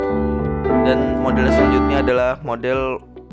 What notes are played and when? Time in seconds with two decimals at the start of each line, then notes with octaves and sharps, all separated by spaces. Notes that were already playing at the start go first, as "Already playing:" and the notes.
Already playing: D4 G4 B4
0.09 D2
0.39 D3
0.64 G4
0.69 B3 E4 A4
0.99 D4
1.28 D2
1.48 E4
1.58 D4 G4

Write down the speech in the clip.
Dan model selanjutnya adalah model